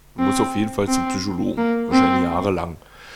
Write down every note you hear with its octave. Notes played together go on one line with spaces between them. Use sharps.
C4
C4
A#3
C4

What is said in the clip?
Muss auf jeden Fall zum Psychologen. Wahrscheinlich jahrelang.